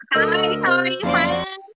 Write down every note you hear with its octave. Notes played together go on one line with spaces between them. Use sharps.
D2 A4 A#4 D#5 E6
C3 C5
F#1 F2 C5 D5 F5 C6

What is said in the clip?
Hi, how are you, friend?